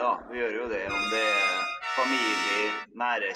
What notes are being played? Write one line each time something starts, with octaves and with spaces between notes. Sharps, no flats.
F5 D#6
F#4 A#4 D5 E5 F#5 A#5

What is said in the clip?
da. Vi gjør jo det. Om det er familie, nære,